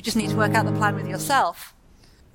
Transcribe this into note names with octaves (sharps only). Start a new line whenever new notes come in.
A2 D#3 G#3